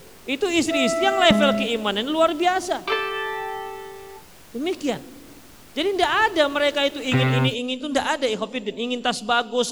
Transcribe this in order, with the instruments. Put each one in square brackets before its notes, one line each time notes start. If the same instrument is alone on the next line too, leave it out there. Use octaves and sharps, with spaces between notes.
[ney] E5
[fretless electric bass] G#3
[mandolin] G4 A4 A5
[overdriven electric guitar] C3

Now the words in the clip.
itu istri-istri yang level keimanan luar biasa. Demikian. Jadi tidak ada mereka itu ingin ini ingin itu tidak ada ikhafidin ingin tas bagus